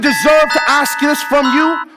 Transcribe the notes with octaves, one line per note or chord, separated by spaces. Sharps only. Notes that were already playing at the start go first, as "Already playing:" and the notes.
A5 G#6 A6 B6 E7
A#5 D#6 F#6 A6 B6 E7
B5 C6 E6 F#6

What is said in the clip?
deserve to ask this from you,